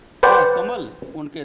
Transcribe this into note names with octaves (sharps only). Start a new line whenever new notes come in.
B4 C5 D5 F#5 G5